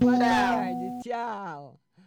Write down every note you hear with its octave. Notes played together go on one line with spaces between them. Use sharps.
B3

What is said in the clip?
Boa tchau. tarde, tchau.